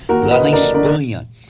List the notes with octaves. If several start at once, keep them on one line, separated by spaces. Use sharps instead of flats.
D#2 F#4 A#4
D#2
B4 D#5
D3
A#4 D5
D3
D3 A#4 D5